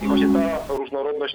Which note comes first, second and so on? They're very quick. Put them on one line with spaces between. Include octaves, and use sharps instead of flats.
G#3 C#4 F#4 G3